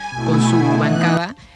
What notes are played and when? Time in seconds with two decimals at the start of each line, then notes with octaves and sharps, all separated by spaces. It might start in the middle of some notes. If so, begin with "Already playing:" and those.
Already playing: G#5
0.11 B2 A3 E4
0.77 E3 B3 D#4 F#6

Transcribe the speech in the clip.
con su bancada,